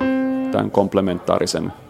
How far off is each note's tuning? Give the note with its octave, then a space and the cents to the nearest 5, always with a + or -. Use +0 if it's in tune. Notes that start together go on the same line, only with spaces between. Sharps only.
C4 +5